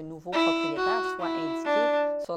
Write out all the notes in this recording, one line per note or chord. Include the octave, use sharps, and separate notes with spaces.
E4
F#4
E4
D4